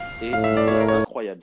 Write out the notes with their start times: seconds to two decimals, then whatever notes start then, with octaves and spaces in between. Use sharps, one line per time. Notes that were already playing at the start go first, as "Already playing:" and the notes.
Already playing: F5
0.32 A2 F5
0.44 E5
0.57 D5
0.68 C#5
0.80 A#4
0.88 C#5